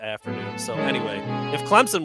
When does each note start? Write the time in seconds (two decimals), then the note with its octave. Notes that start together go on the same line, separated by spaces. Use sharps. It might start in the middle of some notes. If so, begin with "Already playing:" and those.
0.24 A2 F#3 B3 A4
0.75 D#3 G#3 C#4
1.25 B2 G#3 C#4 G#4